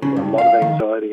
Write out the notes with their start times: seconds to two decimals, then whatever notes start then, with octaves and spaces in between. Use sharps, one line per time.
0.02 C#3
0.17 G2
0.38 F5
0.62 D#3